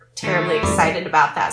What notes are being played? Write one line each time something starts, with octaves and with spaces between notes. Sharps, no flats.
D#3 A3 E4
G#1 F2 G3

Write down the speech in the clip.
terribly excited about that.